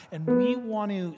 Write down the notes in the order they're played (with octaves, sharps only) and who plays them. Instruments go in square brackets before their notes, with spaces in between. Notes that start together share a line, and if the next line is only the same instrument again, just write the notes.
[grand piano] B3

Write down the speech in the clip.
And we want to